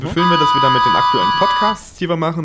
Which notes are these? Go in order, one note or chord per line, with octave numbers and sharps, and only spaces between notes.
B5 D6 D#6 F#6 G#6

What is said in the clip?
befüllen wir das wieder mit den aktuellen Podcasts, die wir machen.